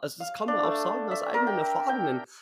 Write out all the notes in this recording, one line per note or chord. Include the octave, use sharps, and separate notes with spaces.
F5
D4
A3
E5
A#4
G5
G5